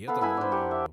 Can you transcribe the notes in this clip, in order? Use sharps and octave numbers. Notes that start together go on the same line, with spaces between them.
B3 A4 F5 B5
B3 E4 G#5 B5
D4 C5
G4 A#4 F#5
E5